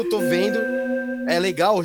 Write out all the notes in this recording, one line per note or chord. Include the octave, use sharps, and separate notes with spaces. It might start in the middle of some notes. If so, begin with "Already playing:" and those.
F4
B3 C5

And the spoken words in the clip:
eu tô vendo, é legal